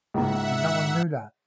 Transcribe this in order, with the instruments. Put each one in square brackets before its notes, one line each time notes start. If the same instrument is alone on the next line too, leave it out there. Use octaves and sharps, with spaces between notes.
[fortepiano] C#2 A#3 [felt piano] G#2 [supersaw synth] E5 F#5